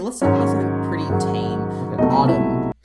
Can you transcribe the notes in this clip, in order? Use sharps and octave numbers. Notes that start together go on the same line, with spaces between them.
G#2 D#3 F#3 C#4 C#5
G#2 D#3 F#3
C2 B2 F#3 A3 D#4 D#5
E4 E5